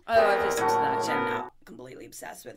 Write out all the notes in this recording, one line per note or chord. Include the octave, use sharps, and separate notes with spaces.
E2 G3 C4 A#4 D#5
C#2 F#2 A2 E4 F#4
B3 A#4